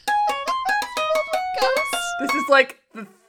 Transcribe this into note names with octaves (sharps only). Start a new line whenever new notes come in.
G#5
C#5
C6
G#5
B5
D#5
C#6
F#5
C5
C#6
F5
C#6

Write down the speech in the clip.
filled with ghosts. This is like the